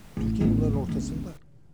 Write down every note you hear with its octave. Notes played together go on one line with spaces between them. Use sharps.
A1
A1 E2
F2
G1 C#2